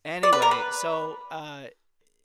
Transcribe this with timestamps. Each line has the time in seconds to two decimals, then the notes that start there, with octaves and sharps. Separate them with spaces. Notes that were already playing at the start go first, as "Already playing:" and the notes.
0.23 D5
0.33 B4
0.42 A#4
0.51 B4